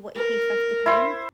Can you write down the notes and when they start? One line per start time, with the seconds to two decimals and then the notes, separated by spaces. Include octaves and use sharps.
0.16 A#4
0.86 E4 C5